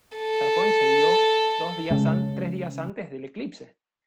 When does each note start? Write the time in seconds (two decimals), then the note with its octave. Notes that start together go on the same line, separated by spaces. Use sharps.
0.18 A4
1.90 C#3 G#3